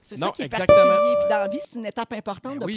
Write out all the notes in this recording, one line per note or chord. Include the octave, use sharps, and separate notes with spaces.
D5